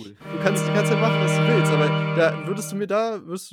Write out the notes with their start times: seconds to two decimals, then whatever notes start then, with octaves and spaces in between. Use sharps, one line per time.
0.25 D#3 G3